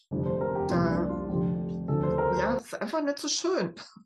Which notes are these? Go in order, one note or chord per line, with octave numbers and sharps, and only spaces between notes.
F1 F2 D3 F3
C5
A#4
G4
C2 A#2 F3 F4
D4
F4
F1 F2 D3 F3 G4
D2 D3 F3 A4
C5
A#4
C5